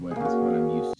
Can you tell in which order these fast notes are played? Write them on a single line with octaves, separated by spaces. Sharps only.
G#4 A#3 C#4 F#4